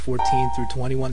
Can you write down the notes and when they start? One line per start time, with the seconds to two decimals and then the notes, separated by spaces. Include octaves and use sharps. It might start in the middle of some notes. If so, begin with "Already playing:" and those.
0.19 G5 A#5